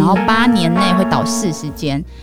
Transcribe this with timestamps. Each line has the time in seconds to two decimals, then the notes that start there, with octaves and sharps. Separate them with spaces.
0.16 A#3 A4 A#4 G#5
0.76 A3 C#4 C#5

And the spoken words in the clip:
然后八年内会倒四十间。